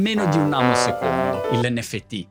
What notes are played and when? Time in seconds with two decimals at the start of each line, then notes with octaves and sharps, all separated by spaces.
0.17 G2 G4
0.31 A4
0.45 B4
0.59 B2 C5
0.73 D5
0.88 F5
1.02 C3 F5
1.13 E5
1.23 D5
1.34 B4
1.44 A4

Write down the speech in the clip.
meno di un nanosecondo, l'NFT.